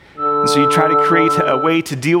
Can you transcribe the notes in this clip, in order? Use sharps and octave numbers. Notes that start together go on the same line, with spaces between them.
D3 E6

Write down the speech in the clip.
And so you try to create a way to deal